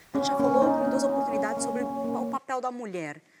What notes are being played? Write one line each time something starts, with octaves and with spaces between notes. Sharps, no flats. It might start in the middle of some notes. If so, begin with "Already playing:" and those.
C#4
A#3 C#4
C#4 D#4
C#4
C#4
C#4
A#3
C#4
A#3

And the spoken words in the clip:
A gente já falou em duas oportunidades sobre o papel da mulher.